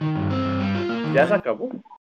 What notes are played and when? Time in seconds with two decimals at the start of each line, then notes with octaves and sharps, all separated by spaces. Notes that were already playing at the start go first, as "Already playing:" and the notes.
0.01 D#3
0.15 G2
0.30 C4
0.45 G2
0.60 G3
0.75 F4
0.89 A#3
1.04 D#3
1.18 F3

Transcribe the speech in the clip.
Ya se acabó.